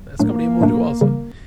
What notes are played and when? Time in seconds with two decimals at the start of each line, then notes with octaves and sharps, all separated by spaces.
0.19 A2 F#3 A3 A#3 D4
0.61 A2 F#3 A3 D4
1.01 C#3 E3 G3